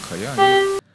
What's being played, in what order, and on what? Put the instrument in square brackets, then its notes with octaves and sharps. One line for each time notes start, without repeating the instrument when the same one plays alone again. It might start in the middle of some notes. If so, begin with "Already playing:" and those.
[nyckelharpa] G4